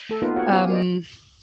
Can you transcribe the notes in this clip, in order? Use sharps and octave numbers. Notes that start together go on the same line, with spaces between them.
A3 A4
A#3 B3 D#4 F4 A#4 B4
F#4 G4 C#5 F#5 G5
B3 C#4 G4 C5 F5 G#5
A#4 C5 D5 D#5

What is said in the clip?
ähm,